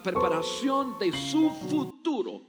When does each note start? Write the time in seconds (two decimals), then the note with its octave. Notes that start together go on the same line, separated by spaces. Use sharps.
0.15 F#3 B3 A4 B4 C5 A5 C6 C#6
1.13 C#3 C7 F#7
1.43 D#5 G5 A#5
1.61 B2 D3 D#3 F#3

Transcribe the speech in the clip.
preparación de su futuro,